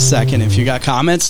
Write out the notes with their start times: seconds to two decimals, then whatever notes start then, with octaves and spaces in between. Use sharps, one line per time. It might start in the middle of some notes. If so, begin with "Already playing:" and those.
Already playing: C3
0.34 G#2
0.49 G2
0.58 A#2